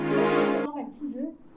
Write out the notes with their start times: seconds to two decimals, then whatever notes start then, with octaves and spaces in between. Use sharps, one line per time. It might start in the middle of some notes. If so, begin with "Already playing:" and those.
Already playing: D#3 G#3 C#4 F4
0.11 G#4
0.20 A#4
0.31 A#4
0.41 C5